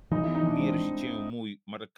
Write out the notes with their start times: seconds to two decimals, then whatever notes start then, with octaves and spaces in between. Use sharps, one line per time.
0.11 E3 D#4
0.24 B3 E4
0.35 D#4
0.43 E3 D4
0.59 G#3 C4